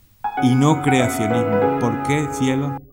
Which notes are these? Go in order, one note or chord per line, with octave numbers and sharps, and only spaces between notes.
G#5
C#3 F#5
F#2
F#5
F#2 E5
E3 B4
B4
C#3 G#4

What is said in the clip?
Y no creacionismo. ¿Por qué, cielo?